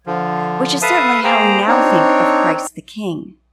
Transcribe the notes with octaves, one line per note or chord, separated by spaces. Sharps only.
D3 F3
A4 B4 E5 F5 A5 D#6
A#3 G#4 C5 G5 A#5
C4 D4 D#4 C#5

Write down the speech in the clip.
which is certainly how we now think of Christ the King.